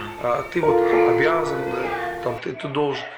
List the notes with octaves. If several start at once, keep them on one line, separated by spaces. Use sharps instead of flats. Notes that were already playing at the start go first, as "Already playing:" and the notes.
Already playing: F4
A#4
F4 A4
F4 A4